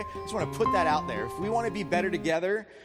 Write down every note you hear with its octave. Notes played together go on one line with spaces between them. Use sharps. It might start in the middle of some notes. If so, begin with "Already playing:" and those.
Already playing: C6
G4
C#3
C4 C6
F3
G4
C#3
C#4
G#3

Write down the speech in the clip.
I just want to put that out there. If we want to be better together,